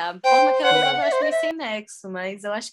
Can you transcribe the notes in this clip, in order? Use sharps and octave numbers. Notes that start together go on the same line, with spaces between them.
C5 G5
C5 F#5
B4
G5
F#5
E5
C5
D#5
E5